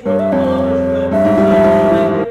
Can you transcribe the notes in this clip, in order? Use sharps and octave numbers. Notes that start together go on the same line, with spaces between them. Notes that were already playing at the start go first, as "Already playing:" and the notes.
G2 C#5
E5
F2 C#5
C5
C#5
G2 E5
G#2
G3
F3
F3
E3